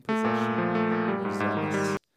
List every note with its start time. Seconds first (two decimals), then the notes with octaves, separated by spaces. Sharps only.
0.09 A3
0.25 A#2
0.41 A#2
0.58 F3
0.75 A3
0.91 A#2
1.08 G3
1.25 G#2
1.40 G#2
1.57 D#3
1.74 G3